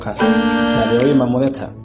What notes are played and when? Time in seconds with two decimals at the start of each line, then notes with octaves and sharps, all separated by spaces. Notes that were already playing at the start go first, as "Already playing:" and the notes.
0.19 A3 A#3 D4 A4 B5 G6